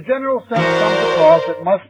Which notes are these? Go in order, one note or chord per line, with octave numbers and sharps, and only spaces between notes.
A2 E3 F#4 A#4 C5 D5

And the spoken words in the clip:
general sense comes across, it must